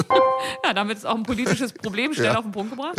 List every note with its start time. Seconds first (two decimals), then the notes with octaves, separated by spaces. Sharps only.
0.10 C5 G5 C6